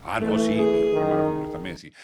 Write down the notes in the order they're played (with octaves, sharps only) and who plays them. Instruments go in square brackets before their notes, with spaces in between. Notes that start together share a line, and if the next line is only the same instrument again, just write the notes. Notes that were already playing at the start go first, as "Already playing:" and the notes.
[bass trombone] E3 [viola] A3
[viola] G#4
[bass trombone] D#3